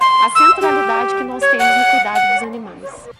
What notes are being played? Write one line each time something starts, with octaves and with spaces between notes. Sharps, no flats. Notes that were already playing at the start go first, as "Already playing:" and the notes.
C6
E6
G4
C#5
F#5
F#5